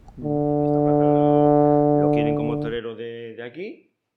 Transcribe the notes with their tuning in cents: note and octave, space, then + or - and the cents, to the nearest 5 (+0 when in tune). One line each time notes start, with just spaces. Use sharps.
D3 +5